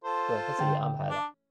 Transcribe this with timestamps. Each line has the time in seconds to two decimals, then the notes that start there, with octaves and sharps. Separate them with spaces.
0.04 F4 A4 C5
0.60 D3 G5
1.10 D4 D6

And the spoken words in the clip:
对他自己安排的。